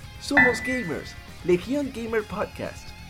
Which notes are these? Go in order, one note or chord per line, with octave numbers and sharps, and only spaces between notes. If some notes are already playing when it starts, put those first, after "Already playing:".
A6 B6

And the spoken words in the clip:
somos gamers, Legión Gamer Podcast,